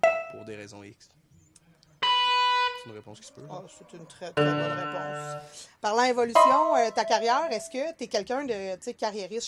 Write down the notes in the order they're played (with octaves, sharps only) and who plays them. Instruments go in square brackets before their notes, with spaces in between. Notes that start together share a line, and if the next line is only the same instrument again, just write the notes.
[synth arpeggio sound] E5
[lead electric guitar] B4 B5
[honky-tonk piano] D3
[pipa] D#5 B5 C6 [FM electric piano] E5